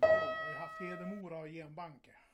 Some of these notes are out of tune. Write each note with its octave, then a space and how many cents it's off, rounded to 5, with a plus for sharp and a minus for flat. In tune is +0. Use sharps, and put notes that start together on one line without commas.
D#5 +45